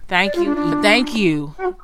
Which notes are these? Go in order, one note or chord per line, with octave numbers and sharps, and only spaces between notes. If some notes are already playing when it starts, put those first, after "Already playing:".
D5
F4
D4
D4